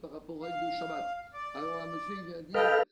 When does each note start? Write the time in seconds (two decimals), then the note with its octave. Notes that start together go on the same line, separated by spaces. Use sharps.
0.42 F5
1.33 D5
2.54 A4 B4 D#5 F5 G5